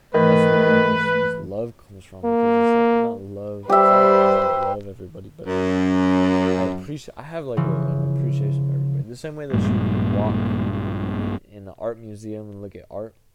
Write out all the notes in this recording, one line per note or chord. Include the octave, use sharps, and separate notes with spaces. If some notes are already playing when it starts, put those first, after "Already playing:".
G#2 D#3 E3 A3 B4
A#3
G3 G4 B4 C5 E5
F#2
C#3 E3 F3
A#1 G2 A#2 G#3